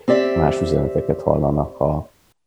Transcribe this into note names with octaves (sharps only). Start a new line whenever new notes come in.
C4 G4 D5 E5